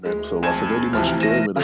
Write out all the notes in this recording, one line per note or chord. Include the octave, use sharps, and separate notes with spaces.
D2 G#3
F2 G#5 A5 G#6 E7
D2 C3 E3 F3 A5 F6
A3 A#6 D#7 E7